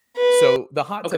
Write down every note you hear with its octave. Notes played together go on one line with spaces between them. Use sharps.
B4